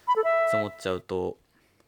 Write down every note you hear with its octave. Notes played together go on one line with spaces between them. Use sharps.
B5
A4
E5